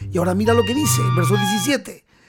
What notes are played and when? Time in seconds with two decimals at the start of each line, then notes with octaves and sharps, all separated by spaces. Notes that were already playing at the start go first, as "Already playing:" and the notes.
0.01 G2
0.45 G2 A#5
0.83 B2 D6
1.32 G#5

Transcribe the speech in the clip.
Y ahora mira lo que dice, verso 17,